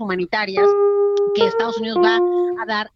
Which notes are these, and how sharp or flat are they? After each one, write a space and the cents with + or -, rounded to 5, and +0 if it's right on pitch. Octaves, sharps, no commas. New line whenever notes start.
G#4 -45
A#4 -30
F4 +25